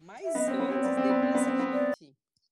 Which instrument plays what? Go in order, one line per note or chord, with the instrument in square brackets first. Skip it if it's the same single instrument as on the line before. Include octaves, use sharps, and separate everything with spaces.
[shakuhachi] E5
[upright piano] B3 [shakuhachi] D#5
[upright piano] C4 [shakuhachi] C#5
[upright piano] B3
[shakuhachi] C#5
[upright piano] C4
[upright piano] B3 [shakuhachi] D5
[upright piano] C4
B3
C4
B3
C4
B3
[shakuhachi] D5